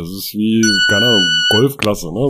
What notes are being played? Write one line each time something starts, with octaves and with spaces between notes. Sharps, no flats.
F#6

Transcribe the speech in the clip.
Das ist wie, keine Ahnung, Golfklasse, ne?